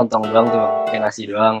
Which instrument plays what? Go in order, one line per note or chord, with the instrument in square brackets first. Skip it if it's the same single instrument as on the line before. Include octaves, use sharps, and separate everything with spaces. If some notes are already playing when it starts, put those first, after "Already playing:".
[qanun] A3 F#4 G4 [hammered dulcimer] E5 F#5
[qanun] G3 [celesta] A#4 E5 G5 [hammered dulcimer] C#6
[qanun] C5 F#5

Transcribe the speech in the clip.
lontong doang tuh bang, kayak nasi doang.